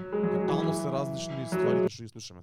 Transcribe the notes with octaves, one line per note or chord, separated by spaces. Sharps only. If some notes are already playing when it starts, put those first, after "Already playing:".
Already playing: F#3
G#3
F#3
F#3
E3
F#3
G#3